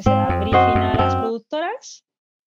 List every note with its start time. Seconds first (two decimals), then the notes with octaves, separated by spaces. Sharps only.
0.06 G#2 C4
0.29 F2
0.52 F#2 F#4 C5 D#5
0.75 F#2
0.94 G#2
0.99 F#2 C4